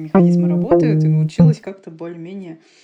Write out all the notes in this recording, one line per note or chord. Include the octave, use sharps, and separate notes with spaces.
G3
F3
F3
D#3
F3
D#3